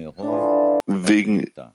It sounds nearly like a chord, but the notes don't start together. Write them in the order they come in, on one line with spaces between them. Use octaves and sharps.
D4 E3 F3 D3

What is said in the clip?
wegen